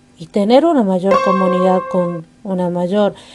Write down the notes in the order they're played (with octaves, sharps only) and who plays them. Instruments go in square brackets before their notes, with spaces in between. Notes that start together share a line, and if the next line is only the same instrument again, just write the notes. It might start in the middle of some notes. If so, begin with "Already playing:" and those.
[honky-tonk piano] C5 C#6